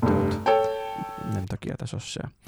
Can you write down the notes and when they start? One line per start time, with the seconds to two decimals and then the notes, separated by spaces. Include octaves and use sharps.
0.02 F1 G2
0.46 A4 C#5 G5